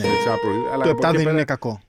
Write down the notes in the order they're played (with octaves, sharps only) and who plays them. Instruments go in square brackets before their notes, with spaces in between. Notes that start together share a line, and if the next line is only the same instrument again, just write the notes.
[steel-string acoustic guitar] A#4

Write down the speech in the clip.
Στην εξάδα προ- αλλά Το από 7 εκεί δεν πέρα- είναι κακό.